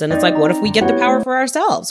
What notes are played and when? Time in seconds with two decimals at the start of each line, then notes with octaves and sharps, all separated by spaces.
0.10 C4 D#4 D5 D#5
0.35 A#5
0.65 D3
0.81 B3 E4 G4 C#5 F#5
1.06 A3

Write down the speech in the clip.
And it's like, what if we get the power for ourselves?